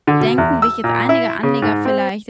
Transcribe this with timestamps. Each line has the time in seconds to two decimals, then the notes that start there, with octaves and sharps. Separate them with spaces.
0.07 D3
0.20 B2
0.38 E2
0.62 E6
0.84 A#2
1.09 E4
1.43 C#3
1.62 G#2
1.85 C4